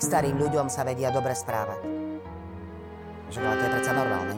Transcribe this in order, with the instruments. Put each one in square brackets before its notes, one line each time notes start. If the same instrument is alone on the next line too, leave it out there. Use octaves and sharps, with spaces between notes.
[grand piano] D3
G#1
F#5
G5
C#5
D#4
[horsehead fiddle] C4 G4